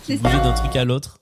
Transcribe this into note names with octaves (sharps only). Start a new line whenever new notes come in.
A1 F#4 F5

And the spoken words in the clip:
qui bougeait d'un truc à l'autre.